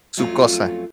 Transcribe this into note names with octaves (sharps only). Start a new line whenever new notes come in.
F2 F#3 A3 C#4 F4